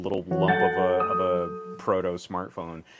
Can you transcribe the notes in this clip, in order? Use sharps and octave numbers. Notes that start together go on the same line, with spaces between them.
E3 F#4 C#5
F#3 A4 F#5 G6 A6
D#6